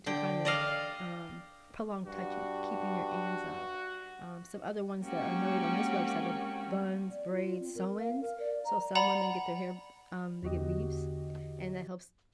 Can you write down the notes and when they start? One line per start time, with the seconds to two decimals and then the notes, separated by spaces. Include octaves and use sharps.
0.06 D3 G5
0.45 D5 D#5 F5
2.06 G2 F#4
5.02 G#3 A#3 C4 C#4 F#4 G4
7.10 D5
7.31 F4
7.60 C4
7.75 A#4
7.99 F5
8.21 A#4
8.40 D5
8.65 A#5
8.95 D5 F#5 A#5 B5
10.43 E2 D3 F#4 G4 D#5